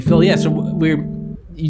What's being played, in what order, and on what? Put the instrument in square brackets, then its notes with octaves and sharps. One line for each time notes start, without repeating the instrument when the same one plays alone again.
[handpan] D#3 G3 A3